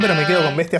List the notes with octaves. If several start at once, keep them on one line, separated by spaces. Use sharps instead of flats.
G3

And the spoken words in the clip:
pero me quedo con bestia